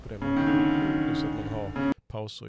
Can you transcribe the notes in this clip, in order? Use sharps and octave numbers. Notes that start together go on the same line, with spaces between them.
C#3
D#3
D3
C#3